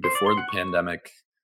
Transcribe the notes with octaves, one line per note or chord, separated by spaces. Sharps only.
C5
D5
C6
F#5
C#6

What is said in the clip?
before the pandemic